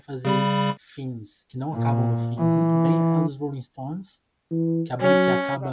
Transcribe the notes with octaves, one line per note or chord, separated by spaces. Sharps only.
C#3 G3 B5
A#2
E3
E3
F#3 C#4